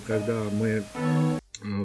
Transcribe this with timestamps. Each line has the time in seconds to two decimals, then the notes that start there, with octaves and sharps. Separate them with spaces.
0.11 D#5
0.95 D#3 B3 A4 C#5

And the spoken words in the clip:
когда мы а,